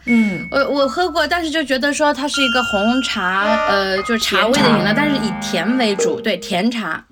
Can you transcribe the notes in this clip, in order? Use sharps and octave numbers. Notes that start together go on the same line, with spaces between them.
C#7
E6
F6 F7 G7
D4 D#5
D#6 C7
D#2 G#3 A#3
A#4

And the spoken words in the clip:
嗯，我我喝过，但是就觉得说它是一个红茶，呃，就是茶味的饮料，但是以甜为主，对，甜茶。